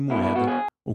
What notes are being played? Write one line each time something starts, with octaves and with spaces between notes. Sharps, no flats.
B2 E4
E4
B2 F#4
G#4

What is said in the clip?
moeda ou